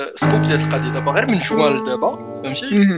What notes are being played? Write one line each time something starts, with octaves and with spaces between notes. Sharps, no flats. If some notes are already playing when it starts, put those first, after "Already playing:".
G#1 G#4
A3
G2 A#2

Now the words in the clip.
scope ديال القضية دابا غير من جوان لدابا فهمتي؟